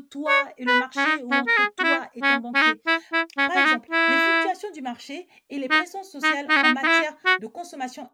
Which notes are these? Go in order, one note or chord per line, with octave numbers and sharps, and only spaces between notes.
C#5
B4
C#4
D#4
C#4
A#4
G#4
F#4
E4
C#4
C#4
D#4
E4
E4
C#4
C#4
D#4
E4
D#4
D#4
D#4
C#4
D#4
D#4
E4
F#4